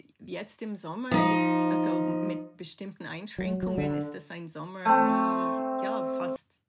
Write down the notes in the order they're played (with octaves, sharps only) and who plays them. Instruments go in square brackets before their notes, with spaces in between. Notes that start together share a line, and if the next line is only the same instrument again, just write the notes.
[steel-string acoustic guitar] F3 D#4
[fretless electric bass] F#3
F#3
D3
[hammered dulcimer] A3 C4